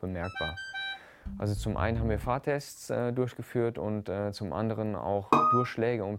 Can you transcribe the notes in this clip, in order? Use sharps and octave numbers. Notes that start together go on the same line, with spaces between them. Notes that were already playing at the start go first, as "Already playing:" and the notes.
E6
G5
G6
G5
G3
G#2
A1
F2
C#2
E4
D#6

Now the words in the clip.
bemerkbar? Also zum einen haben wir Fahrtests äh, durchgeführt und äh, zum anderen auch Durchschläge, um